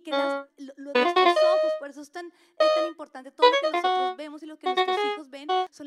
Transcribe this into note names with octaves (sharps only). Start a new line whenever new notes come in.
C#4
B3
F4
F#4
F4
D#5
D#5
B4
C#5
D#5
F4
F#4
F#4
F#4
F#4
G#4
F#4